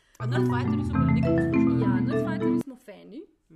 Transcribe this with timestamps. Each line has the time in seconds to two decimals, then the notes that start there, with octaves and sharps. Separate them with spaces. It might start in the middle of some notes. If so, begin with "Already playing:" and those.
0.20 B2
0.35 F#3 B3 F#4
0.50 G2
0.64 F#3 A3 D4
0.79 E2
0.93 C3 E3 A3 C4
1.09 A3
1.23 E4 B4 E5
1.38 F#3
1.53 A3 C4 E4
1.67 B2
1.82 G3 B3
1.97 A3
2.11 D4 A4 E5
2.25 G3
2.40 B3 E4 A4